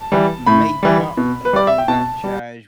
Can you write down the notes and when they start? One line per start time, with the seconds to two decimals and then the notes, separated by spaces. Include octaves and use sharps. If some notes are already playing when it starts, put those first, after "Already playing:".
Already playing: A5
0.12 E3 G3
0.47 A2 B5
0.83 E3 G3
1.17 B2
1.45 B4
1.53 G3 D5
1.67 E5
1.78 G5
1.88 B2 A5
2.24 G3